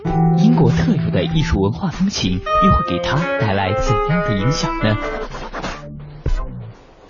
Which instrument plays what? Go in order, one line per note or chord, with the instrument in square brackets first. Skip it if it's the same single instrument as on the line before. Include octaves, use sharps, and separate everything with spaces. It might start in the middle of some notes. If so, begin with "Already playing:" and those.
[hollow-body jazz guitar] E3 F#4 G4
[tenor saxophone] D#5
F3
C#4
A3
C4
G#4
G#3
E3
E4
D4
A3